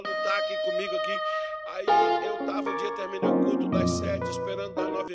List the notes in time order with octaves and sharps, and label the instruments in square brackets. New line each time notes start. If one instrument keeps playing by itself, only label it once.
[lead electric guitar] D#5
[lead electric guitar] F4 [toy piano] A4 G#5
[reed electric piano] C#4
A#4 C#6 D6 G#6 A6
F#3 A#3 C4 C#4 D#4 F4
F2 A#2 D#5 D6
B4
D#4 F#4 A#4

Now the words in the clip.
lutar aqui comigo aqui. Aí eu estava um dia, terminei o culto das sete, esperando das nove